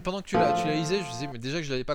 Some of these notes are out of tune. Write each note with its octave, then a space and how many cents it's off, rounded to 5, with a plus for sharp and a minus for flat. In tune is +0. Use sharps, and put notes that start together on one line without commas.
F3 +0 A3 +0